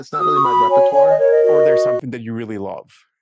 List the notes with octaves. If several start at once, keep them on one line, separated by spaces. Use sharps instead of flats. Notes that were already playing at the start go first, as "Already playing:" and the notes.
E6
F#4 D#6
C#6
F#4 B5
C#5 G#5
C#5 G#5
D#5
A#4 C#5
D#5
F#4 D#5
F#4